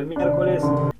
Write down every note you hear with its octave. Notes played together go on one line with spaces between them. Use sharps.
C3 D#3 D4
D3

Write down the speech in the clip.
del miércoles.